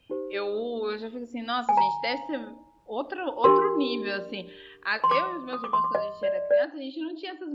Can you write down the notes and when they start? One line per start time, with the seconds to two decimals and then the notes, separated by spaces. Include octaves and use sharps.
0.10 D#4 G4 C5
1.69 G#5
1.77 A#5
3.44 D4 G4 A#4 C6
5.04 C6
5.11 D6
5.53 D#6
5.64 D6
5.73 C6
5.84 D6
5.95 D#5
6.23 D5
6.51 D5